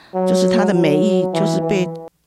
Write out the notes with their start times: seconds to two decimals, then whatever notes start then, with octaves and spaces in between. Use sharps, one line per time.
0.14 F#3
0.74 F#3
1.33 E3
1.63 E3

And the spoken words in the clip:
就是它的美意就是被